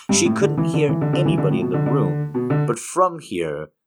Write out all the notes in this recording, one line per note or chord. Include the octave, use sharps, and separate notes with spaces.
G2
A2
D3
E3
D3
E3
D3
D3
E3
D3
A2
B2
D3
D3
B2
D3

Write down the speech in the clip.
She couldn't hear anybody in the room, but from here